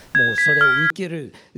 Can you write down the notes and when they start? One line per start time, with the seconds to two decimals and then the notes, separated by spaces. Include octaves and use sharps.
0.15 G#6
0.38 B6
0.61 F6